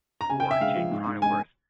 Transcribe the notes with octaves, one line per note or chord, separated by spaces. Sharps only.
A#5
C#3 G#5
G5
C#3
E5
G#3 F5
F3
G#2
G#2
G#3 G#5